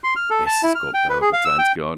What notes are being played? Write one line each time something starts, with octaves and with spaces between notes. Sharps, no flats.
C6
F6
A4
A5
E4
F6
G5
B4
G#4
F5
E6
G5